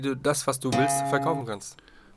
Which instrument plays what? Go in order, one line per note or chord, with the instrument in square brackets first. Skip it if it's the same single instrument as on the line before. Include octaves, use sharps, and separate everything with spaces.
[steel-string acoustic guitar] C#3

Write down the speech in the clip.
du das, was du willst, verkaufen kannst.